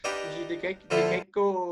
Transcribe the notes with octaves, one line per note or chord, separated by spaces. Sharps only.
D4 D#4 G4 B4 F5 D6
A#2 D3 F3 E4 F4 A4